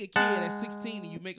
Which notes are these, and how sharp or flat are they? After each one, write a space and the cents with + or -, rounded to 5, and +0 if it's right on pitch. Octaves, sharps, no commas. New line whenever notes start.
G#3 -15 F#5 +0 A5 +0